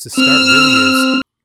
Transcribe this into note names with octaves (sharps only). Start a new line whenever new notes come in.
C4 E6 F6